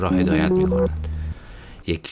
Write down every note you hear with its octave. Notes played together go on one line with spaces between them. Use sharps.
F#3 C#4
D#4
F#3
F#4
D#2
B4